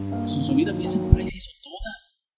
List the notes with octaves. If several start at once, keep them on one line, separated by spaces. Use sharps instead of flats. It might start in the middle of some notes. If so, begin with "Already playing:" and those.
Already playing: G2
A#3 F5
D#3
D#4
F#3
F#3 G5
A#3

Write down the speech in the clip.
pues nos olvida Vincent Price hizo todas.